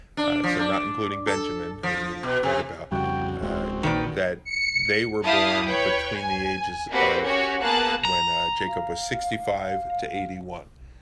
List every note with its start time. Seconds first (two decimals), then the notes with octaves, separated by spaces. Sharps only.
0.17 D4
0.43 F3
0.59 D4
1.27 A4
1.83 F3
2.23 B2
2.43 C3
2.92 F2 C#3 G3 F#4 F#5 G5
3.41 D1 G#3 C4
3.83 A#1 A#2 D#3 B4 D5
4.44 C#7
5.24 E4 G4 F5 A5 D#6
5.67 B4 C#5 G5
6.17 G#5
6.91 A#3 C4 F#4 G4 A4 B4
7.25 C#4 F#4 G4 C#5
7.63 A#3 B3 G#4 A5 F#6
8.05 A#5
8.68 F5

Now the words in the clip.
uh, so not including Benjamin, who we read about, uh, that they were born between the ages of when uh, Jacob was 65 to 81.